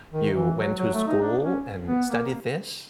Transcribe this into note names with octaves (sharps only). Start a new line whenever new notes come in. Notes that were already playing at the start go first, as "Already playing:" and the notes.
D#3
E3
F#3
F#3
A3
D#4
D4
C#4
B3
A#3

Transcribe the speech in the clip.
you went to school and studied this?